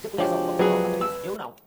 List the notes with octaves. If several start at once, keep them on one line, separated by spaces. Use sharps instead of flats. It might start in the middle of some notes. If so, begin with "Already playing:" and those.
F3 G#3 D4 F#4 G4 C#5
F#3 G#4 B4 D5 G#6
E6